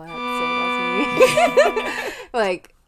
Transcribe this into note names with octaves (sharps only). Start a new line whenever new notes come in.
B3 D6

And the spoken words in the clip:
I have to say about senior year. like,